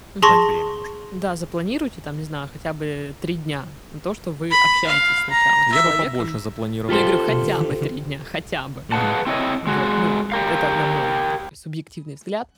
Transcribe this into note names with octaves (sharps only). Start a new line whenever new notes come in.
G#4 A5 C6 C#6 A#6
B5
F5
A#5
E5
F4 G4 A4 C5
G#4 B4 F5 F#5 A5
C4 E4 C#5 D#5
G#3 F#4
G4 A#4 F5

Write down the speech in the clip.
Мгм. Дать время нужно. Да, запланируйте там, не знаю, хотя бы три дня на то, что вы общаетесь сначала Я бы человеком. побольше запланировал. Ну, я говорю, хотя бы три дня, хотя бы. Вот, ну, это на мой такой субъективный взгляд.